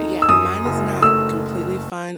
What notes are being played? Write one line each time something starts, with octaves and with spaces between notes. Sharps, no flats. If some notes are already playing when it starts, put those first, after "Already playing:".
Already playing: D#2 D#4 A4
E6
F#2 D#6
F#1
A3 E6